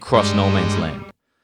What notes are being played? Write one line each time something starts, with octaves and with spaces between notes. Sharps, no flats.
G2 G3 G#3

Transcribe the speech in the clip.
cross no man's land.